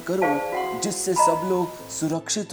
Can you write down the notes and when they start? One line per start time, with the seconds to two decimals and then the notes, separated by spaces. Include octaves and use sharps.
0.22 G#4 C5 D5 F5 A5
0.52 F#4 F#5 C6
1.16 D#5 A#5 B5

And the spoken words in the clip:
करो जिससे सब लोग सुरक्षित